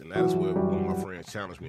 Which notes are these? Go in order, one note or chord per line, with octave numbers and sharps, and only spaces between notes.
E3 F#3 F#4
E3
F#2 G3 G4
F#2